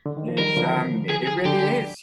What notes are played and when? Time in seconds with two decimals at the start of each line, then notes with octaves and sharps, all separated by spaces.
0.06 D3
0.17 D#3
0.28 F3
0.38 D#3 G3 A#4
0.57 D3 F3
1.10 G#4
1.27 G#4
1.45 D3 G4
1.72 G3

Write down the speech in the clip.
It's um, it really is.